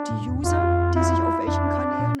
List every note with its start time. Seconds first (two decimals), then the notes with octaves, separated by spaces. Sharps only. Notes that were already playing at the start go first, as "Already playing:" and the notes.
Already playing: D4
0.11 A2
0.28 F2
0.36 E2
0.44 F2 F4
0.96 E4
1.47 F2 D4
1.99 A#2